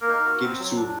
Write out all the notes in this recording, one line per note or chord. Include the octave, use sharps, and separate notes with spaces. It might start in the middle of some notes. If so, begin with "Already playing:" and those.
Already playing: A#3 A#4
D#4
F#4
C4
F#3
D4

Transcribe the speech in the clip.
Gebe ich zu.